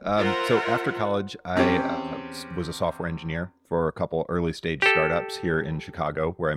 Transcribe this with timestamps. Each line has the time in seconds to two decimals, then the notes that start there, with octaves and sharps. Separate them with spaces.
0.17 F4 A#4 C5 E5 F#5
1.56 E2 C4 C#4 G4
4.82 G4 A4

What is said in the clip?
Um, so after college, I uh, was a software engineer for a couple early stage startups here in Chicago, where I